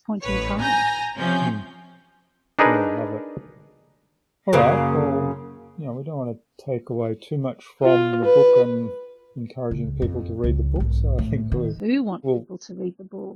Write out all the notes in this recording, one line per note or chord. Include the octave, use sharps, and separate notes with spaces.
A1 B4 C#5
G#5 A#5 G6 A#6
C3 F3 C#4 G6
D4 D#4 G#4 A#4 B4 D5
F#2 C#3 A#3
F4
B4
C#2
F2
C#2
B1 G#2
A2
D#3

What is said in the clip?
point in time. Hmm. Yeah, love it. All right. Well, you know, we don't want to take away too much from the book and encouraging people to read the book. So I think we do want we'll people to read the book.